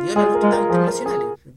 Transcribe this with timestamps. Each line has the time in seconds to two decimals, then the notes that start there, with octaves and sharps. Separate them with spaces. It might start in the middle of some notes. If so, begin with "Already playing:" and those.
Already playing: F4
0.16 G#3 G#4
0.34 A#4
0.43 G#3
0.52 A#4
0.70 F3 G#4
0.87 A#4
1.06 G#4